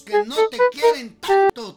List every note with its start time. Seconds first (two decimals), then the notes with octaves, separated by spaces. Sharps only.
0.13 G#4
0.37 A4
0.60 B4
0.83 A#4
1.29 G4